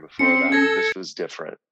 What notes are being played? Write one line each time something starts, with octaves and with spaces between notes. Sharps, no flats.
C4 C#4 C#7
A4 G#6 A#6